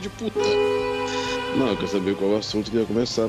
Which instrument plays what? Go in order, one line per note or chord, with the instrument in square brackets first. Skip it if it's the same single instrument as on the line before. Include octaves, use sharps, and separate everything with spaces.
[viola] C4 B4 [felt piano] G#4